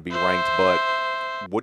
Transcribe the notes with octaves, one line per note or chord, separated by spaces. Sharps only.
C5 E5